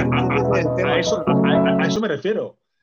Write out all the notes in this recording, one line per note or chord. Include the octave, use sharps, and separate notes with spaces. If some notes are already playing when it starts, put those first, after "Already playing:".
Already playing: E2 B2 G#3 C#4
F#5
E5
D#5
E5
D#5
C#3 F#3 A3 C#4 E5
E5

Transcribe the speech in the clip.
a, Ese es el a, tema. a eso, a, eso, me refiero.